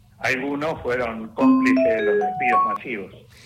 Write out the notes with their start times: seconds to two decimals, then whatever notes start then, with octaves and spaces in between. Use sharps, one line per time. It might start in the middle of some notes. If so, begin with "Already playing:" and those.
1.41 C4
1.77 E5
1.99 G#4
2.21 F#5
2.53 C#6